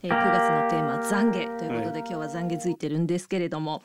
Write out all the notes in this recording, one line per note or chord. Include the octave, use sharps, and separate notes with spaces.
A#3 G4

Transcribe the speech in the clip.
えー、9月のテーマ懺悔ということで、はい、今日は懺悔づいてるんですけれども。